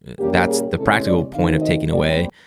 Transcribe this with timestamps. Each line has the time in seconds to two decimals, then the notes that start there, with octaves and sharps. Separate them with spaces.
0.19 A#2 G3 A#3 C#4 G4
0.48 G#4
0.76 C3 E3 G#3 C#4 A4
1.05 D5
1.33 D#3 F#3 A3 C4 F5
1.62 D#5
1.91 A#2 G3 C4 D5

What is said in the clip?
that's the practical point of taking away